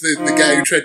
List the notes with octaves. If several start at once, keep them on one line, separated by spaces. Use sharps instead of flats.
F3 D#4
C#4